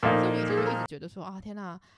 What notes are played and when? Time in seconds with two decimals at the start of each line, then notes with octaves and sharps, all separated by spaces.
0.03 A#2 F3 A#3 D#4 A4
0.49 G#4
0.57 A4
0.66 A#4